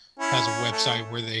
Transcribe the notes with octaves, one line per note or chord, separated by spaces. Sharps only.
C#4 E4
C#4
A3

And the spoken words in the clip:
has a website where they